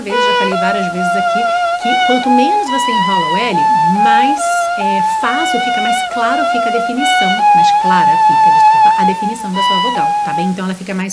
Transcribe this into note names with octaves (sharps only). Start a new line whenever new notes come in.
B4
F5
F5
F#5
G#5
B5
A5
G#5
F5
A5
F#5
F5
F#5
G#5
A5
B5
G#5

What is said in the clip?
vez, já falei várias vezes aqui que quanto menos você enrola o L, mais é, fácil fica, mais claro fica a definição, mais clara fica, desculpa, a definição da sua vogal, tá bem? Então ela fica mais